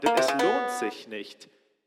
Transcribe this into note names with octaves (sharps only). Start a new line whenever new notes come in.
A#3
C3
C#3
B3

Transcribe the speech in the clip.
Denn es lohnt sich nicht,